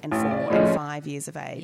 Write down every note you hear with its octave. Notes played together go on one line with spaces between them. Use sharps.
A1
D5
A2 F3 G#3 C#4 C#5 D#5